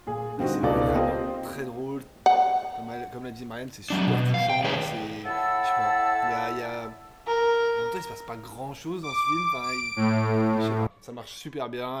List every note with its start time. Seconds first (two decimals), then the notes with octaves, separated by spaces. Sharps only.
0.07 A#2 G#4
0.38 D3 G3 C4 D#4 F#4
0.63 C#2 B2 D#4 A4 D5
0.95 A#3 C4 F4 G4 C5 D#5
2.26 F#5
3.90 F#3 D4
4.07 B2
4.34 F5
4.49 G5
4.64 D#3 D4 D#4 G#4 B4 C#5
5.24 A2 E4 F#5 A5 E6
7.27 A#4
9.03 D6
9.62 D7
9.96 A2